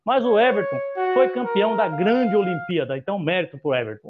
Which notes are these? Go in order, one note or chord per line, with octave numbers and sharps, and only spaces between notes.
C#5
F#4
A#4
F5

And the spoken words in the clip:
Mas o Everton foi campeão da grande Olimpíada, então mérito para o Everton.